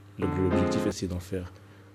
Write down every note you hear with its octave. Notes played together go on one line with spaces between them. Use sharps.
D3
F3 G#3 C4